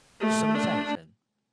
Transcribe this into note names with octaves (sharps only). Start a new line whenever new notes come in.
A3
D4